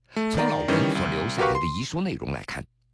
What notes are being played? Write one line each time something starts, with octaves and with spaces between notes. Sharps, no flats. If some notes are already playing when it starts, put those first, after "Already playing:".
A3
D#3 D5 A#5
D#3 E3 G3 C#4
C2
F#4 G4 A#4 B4 F5 C#6
C6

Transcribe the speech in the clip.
从老人所留下来的遗书内容来看，